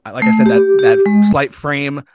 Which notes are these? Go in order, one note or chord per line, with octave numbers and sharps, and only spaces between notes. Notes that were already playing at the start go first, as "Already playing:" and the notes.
A3
G4
G4
G#3